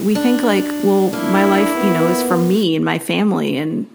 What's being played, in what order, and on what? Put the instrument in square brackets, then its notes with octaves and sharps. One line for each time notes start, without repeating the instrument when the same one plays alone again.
[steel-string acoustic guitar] D4
[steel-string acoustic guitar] A#3 [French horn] D4 [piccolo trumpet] E4
[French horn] B3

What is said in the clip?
We think like, well, my life, you know, is for me and my family, and